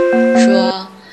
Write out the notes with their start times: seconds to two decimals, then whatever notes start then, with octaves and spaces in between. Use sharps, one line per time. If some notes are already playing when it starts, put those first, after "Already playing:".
Already playing: F4 C5
0.13 A#3
0.35 A#3